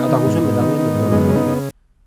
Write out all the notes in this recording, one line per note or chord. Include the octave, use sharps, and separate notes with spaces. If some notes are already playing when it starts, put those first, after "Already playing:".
Already playing: B3 D#4
D#3
G#2
G#2
D#3
D#3
G#2
F#2 G#3 B3
C#3
B3 D#4
C#3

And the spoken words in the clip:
Να το ακούσουμε μετά με τον τόνο Ναι. του λίγο.